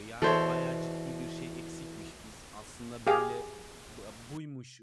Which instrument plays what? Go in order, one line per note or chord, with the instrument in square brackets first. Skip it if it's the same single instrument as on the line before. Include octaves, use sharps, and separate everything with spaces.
[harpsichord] E2 B2 [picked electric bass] E3 [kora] A4 C5 C#5
[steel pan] G4 G#4 F5